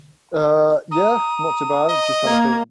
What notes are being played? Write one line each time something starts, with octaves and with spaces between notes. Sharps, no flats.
A#5 D#6
D#5
A#3 A#5 G#6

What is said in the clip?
Uh, yeah, not too bad. Just trying to think.